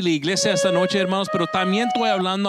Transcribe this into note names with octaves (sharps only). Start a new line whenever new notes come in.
C#5
D#5
F#5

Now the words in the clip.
la iglesia esta noche, hermanos, pero también estoy hablando